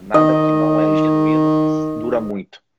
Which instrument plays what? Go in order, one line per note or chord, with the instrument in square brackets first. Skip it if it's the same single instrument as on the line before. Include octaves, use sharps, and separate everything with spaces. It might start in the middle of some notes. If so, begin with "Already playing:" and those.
[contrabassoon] D#3 [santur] D#5